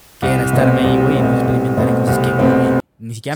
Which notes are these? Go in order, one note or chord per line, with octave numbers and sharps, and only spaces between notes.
C2
B2 A3 C4
C2
B2 A3 C4
C2
B2 A3 C4
C2
B2 A3 C4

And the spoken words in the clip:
que era estarme ahí, güey, y no experimentar en cosas que, pues, güey, ni siquiera